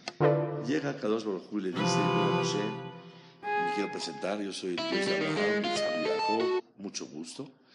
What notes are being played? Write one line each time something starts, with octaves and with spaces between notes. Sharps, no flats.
D3 E4 F4 A4 B4 D5
C3 E3 F3 B4
G#4
E4
G3
G3
D#3
G#3
F4
D#5
A4
A5
F#4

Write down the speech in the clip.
Llega Kadosh Baruj y le dice, mira Moshe, me quiero presentar, yo soy el Dios de Abraham, de Isaac y Jacob, mucho gusto.